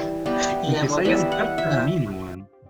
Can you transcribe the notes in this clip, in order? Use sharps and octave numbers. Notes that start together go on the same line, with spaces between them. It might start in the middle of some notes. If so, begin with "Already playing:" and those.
Already playing: E3 G3 E5
E3 G3 B3 G4
E3 G3 B3 E5
F#5
E5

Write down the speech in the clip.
empezáis a buscar tu camino, weón,